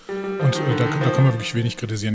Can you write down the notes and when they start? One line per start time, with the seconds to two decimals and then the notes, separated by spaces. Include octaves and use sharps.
0.09 G3
0.24 G3
0.40 F3
0.55 D#3
0.70 D3
0.86 D#3
1.01 F3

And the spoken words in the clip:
Und äh, da, da können wir wirklich wenig kritisieren.